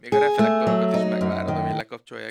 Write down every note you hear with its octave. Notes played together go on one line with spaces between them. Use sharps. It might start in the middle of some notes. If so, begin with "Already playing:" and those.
G#4
A3
F#3
D#4
F#2
D#3